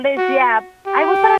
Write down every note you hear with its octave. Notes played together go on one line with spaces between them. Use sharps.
F#4
G4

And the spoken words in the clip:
le decía, ay, voy para